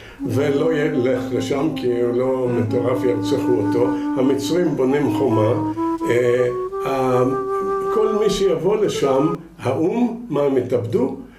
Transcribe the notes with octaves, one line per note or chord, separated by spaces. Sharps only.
C#4
C4
C4
B3
C#4
D4
D4
D#4
E4
D#4
E4
E4
F4
F#4
G4
F#4
G4
G#4
A4
G#4
G#4